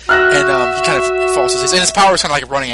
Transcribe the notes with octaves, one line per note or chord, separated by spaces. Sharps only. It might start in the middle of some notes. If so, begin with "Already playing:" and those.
F#4 E5 F6 F#6 A#6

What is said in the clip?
and um, he kind of falls asleep, and his power is kind of like running